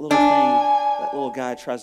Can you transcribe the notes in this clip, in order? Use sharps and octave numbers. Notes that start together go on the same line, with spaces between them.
D4 G#5